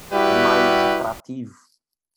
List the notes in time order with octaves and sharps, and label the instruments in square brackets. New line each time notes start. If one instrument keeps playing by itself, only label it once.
[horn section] G3 E4 F#4 G4 B4